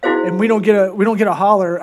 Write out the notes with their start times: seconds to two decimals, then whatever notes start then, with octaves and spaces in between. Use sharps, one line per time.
0.03 D#4 E4 F#4 G#4 C5 F5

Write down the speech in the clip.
and we don't get a we don't get a holler.